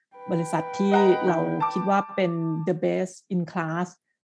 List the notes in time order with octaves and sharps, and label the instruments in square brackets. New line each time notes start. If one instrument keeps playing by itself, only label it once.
[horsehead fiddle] B4 G5
[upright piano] D#5 F#5 A#5
D#3 G6
A5 D6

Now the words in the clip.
บริษัทที่เราคิดว่าเป็น the best in class